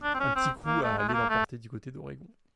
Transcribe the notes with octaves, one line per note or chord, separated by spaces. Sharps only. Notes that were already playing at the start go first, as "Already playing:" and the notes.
D4
C4
C#4
C4
A#3
A3
G#3
A3
A#3
A3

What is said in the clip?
un, petit coup à aller l'emporter du côté d'Oregon.